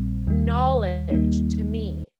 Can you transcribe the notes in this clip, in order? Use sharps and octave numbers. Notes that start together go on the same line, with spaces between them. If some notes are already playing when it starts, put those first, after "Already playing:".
Already playing: A#1 A#2 G3 C4
D#2 D#3 G3
D#2 D#3 G3 A#3 D#4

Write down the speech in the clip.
knowledge to me.